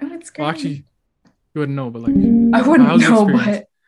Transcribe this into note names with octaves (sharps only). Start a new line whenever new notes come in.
C#4
G3
A#3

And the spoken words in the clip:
Oh, it's great. Well, actually, you wouldn't know, but like I wouldn't know, but